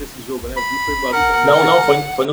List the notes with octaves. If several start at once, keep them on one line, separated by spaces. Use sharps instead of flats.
B5
A#4 F#5
F#5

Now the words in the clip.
esse jogo, né? Eu vi, foi em Guarulhos. Não, não, foi, foi no